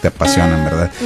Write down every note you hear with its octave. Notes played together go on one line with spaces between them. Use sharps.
C#4